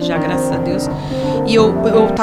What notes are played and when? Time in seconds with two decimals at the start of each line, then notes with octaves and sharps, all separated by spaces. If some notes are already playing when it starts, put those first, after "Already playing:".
Already playing: F3 C4 D4
0.15 D#3 D#4
0.33 C4
0.51 F1 C4
0.68 D4
0.86 G1
1.10 C4
1.22 D3 C4
1.34 A#3
1.58 F2 G3
1.75 A3
1.93 G3 A#3